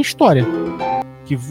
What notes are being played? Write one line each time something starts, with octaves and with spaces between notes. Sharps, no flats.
E3 F3 B3 F4 A4 B4
G#4
E4
B2 C5 G5 A5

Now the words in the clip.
história que